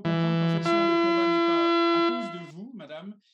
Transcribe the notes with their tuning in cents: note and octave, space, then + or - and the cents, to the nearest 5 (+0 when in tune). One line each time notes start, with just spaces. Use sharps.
E3 +15
E4 +45